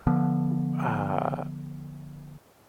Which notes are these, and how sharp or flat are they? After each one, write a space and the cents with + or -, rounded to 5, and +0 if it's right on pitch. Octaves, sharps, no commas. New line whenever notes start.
D3 +0 F3 +0 B3 -25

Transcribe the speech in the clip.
uh,